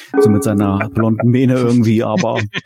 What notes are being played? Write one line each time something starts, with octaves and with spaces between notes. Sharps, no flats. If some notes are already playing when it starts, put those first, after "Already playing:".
C#4 G#4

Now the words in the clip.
so mit seiner blonden Mähne irgendwie, aber